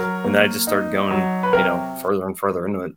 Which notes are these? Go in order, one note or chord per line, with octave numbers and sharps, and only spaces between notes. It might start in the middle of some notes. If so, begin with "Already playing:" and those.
Already playing: F#3 A#4
A#3
D#4
F#3
B4
C3 A#4